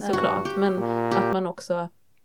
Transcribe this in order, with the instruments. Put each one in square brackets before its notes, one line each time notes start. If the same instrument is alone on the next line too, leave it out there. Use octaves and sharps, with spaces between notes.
[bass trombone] G2 [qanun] F#4
[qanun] G4
[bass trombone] A#2
[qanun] G4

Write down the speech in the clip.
såklart. Men att man också